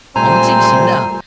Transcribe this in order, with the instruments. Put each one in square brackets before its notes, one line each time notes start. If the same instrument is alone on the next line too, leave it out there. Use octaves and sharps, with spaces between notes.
[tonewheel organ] A#2 G3 A3 [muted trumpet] C4 [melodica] C5 G#5 [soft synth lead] A#5